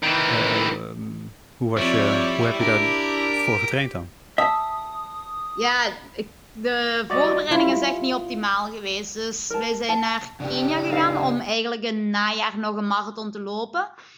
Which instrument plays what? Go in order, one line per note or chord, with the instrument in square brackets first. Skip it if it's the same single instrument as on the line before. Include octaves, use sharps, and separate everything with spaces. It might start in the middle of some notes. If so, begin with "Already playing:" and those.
[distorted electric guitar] D#3 E3
[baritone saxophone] F2 [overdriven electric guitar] G3 [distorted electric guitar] E4 [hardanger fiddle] C#5 D5
[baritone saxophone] D4 [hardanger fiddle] G4 [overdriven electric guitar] A#4
[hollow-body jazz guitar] E5 [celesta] A5 B6 [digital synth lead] D#6
[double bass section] G3 [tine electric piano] F#4 D5 D#5
[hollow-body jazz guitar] E4 [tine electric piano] F4
[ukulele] A#4 A5
A5
[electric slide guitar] C#3 D4 G4
[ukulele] D#4 A4 F5